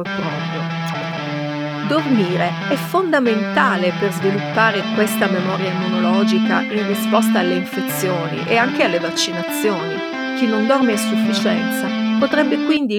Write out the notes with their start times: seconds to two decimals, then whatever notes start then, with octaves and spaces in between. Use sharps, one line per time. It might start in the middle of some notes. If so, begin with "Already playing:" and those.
0.06 G3
0.22 E3
0.30 D3
0.39 E3
0.70 E3
0.94 D3
1.02 E3
1.13 E3
1.17 D3
1.98 D3
2.14 E3
2.30 E3
2.46 E3
2.61 G3
2.72 E3
3.26 G3
3.89 E3
4.21 D3
4.38 D3
4.53 E3
4.69 G3
4.82 A3
4.95 G3
5.09 A3
5.21 G3
5.38 D3
5.49 E3
5.66 E3
5.81 A3
6.13 A3
6.45 C4
6.77 G3
6.93 A3
7.41 C4
7.73 C4
7.89 D3
8.37 E3
8.47 E3
8.58 G3
8.69 D4
8.85 E4
9.01 E4
9.17 E4
9.33 E4
9.48 D4
9.65 E4
9.81 G4
9.97 E4
10.13 C4
10.82 C4
10.92 A3
11.25 G3
11.40 A3
11.56 C4
11.88 A3
12.21 A3
12.31 C4
12.41 D4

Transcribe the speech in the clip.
e proprio. Dormire è fondamentale per sviluppare questa memoria immunologica in risposta alle infezioni e anche alle vaccinazioni. Chi non dorme a sufficienza potrebbe quindi